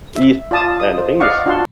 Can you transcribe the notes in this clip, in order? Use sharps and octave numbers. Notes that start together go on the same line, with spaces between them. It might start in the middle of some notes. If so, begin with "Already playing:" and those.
E5
F4 D5 A5 D#6
D#5 D#6
C5
D5 D#5 F5 F#5 C#6
D4 F4 F#4 F#5 A5 C6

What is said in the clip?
Isso, é, ainda tem isso.